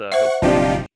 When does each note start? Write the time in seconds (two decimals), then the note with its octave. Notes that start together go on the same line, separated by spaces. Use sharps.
0.12 C5 E5 F#5 C#6
0.42 F#1 B2 F3 C4 D4 D#4 F4 G4